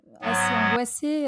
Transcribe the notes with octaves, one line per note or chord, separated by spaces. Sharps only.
G#2 F#3 B3